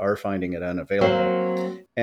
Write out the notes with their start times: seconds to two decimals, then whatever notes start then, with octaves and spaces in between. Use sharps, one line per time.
1.01 F#3 A#3 C4